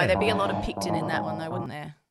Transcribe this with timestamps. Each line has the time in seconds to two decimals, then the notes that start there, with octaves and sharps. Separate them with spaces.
0.15 G2
0.27 G2
0.45 G2
0.52 G#2
0.77 G2
0.90 G#2
1.01 G2 A#2
1.13 G#2
1.26 G#2
1.51 A#2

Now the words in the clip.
yeah. There'd be a lot of Pickton in that one, though, wouldn't there?